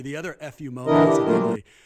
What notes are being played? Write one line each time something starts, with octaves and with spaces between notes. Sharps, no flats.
D3 E3 D4 E4 A#4 D#5
G4
F#3 G3 A3 A#3 F4 A#4
A#2